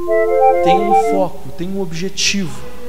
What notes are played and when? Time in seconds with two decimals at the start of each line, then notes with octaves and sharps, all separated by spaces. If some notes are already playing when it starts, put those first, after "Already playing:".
Already playing: F4
0.08 A4 E5
0.28 C5 F5
0.41 G5
0.48 F4
0.53 F5
0.66 A4 G5
0.78 F5
0.87 A4 G5
1.04 D4 F5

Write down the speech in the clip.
Tenha um foco, tenha um objetivo.